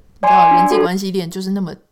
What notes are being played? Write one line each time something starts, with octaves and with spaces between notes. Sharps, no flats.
D5 G#5 C6
D4
F#4 A4